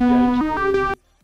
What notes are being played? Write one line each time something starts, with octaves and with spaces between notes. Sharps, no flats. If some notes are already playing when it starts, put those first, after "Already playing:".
Already playing: B3
D#4
G4
G4